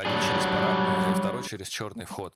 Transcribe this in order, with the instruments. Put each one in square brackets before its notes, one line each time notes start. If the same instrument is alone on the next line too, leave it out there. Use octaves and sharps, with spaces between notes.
[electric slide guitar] F#3 G3 D4 G#4